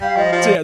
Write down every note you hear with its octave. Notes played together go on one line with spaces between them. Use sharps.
G3 F5
F3 D#5
F3 D5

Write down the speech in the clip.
so yeah,